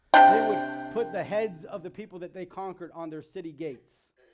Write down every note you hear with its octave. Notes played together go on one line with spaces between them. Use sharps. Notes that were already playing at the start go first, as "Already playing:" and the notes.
C3 D4 G5